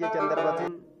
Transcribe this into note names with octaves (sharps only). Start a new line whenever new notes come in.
A3
G3
E3
D3